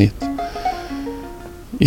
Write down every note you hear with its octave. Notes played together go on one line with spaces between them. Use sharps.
C#4 F5
G#4 F5
G#4 F5
F#5
F4 F5
C#4
A#4
F4
F4